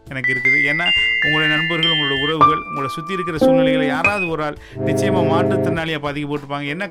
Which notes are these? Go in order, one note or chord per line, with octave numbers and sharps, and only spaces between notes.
B6
C7
F7
A6
A6
G7
D6
C4
D#7
G#2 C3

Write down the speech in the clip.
எனக்கு இருக்குது. ஏன்னா உங்களுடைய நண்பர்கள் உங்களோட உறவுகள் உங்களை சுற்றி இருக்கிற சூழ்நிலைகளை யாராவது ஒரு ஆள் நிச்சயமாக மாற்றுத்திறனாளியாக பாதிக்கப்பட்டிருப்பாங்க என்ன